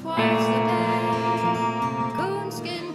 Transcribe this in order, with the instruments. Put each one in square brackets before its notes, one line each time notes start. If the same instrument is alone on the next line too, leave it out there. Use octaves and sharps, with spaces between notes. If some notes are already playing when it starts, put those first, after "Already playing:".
[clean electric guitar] A#2 A3 [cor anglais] A#3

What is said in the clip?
twice a day. Coonskin